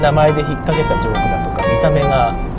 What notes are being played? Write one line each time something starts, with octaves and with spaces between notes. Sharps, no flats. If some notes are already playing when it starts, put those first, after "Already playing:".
Already playing: E4 A#4
C4
E4 A#4
G4
A#4 C#5
G4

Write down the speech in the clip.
名前で引っ掛けたジョークだとか、見た目が